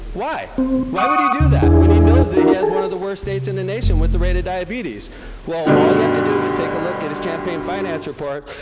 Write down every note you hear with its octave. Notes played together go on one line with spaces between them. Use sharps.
C4
F#5 C#6 D#6
D2 C#3
E2 D4 E4 G#4
D4 E4 F#4 A#4
G#4 A4
C3
F1
D2 G2 B2 D3 D#3